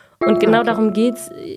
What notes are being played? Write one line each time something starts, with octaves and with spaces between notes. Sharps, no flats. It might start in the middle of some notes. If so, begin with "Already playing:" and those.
F4 E5 E6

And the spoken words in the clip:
Und genau okay. darum geht es